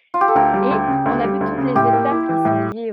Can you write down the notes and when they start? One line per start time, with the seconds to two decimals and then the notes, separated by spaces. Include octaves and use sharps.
0.14 F4
0.21 G4
0.28 A4
0.35 D2 A#4
0.54 G3
0.71 D2
0.88 C#3
1.06 D2
1.24 G3
1.41 D2
1.58 C#3
1.76 A2 G4
1.93 A#3
2.11 E4
2.29 E3
2.45 A2